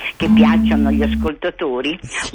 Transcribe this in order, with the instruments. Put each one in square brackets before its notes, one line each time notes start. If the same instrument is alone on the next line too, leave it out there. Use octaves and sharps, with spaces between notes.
[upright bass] C#2 A3